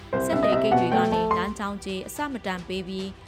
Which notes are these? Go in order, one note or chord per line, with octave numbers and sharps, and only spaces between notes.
C2 C5
C2 E5
D#5
C3 E5
B2 F#5
A3 G5
A3 A5
C6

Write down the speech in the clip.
ဆက်လေဂိတ်တွေကနေလမ်းကြောင်းကြီးအစမတန်ပေးပြီး